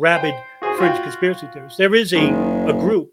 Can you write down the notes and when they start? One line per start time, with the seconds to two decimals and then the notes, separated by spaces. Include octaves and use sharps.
0.13 C5 G5
0.62 F#4 G#4 C5
0.78 F4 F#4 G5
2.15 F#1 D#3 G#3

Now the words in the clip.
rabid fringe conspiracy theorists. There is a, a group